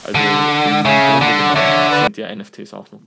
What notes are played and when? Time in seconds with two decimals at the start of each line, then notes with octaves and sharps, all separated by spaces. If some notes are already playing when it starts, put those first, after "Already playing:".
0.15 D3
0.85 C#3 C#5 E5
1.20 D3 D5 F#5
1.55 D3 C#5 E5
1.91 B4 D5